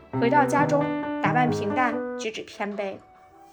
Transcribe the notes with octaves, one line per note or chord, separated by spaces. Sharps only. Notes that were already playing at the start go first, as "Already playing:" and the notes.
C3
B3
D#3
D4
D4
D#3
G#2
D4
B3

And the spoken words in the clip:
回到家中，打扮平淡，举止偏卑。